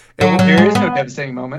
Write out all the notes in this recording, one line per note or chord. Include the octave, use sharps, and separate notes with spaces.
F#3
F#3
G#3
B3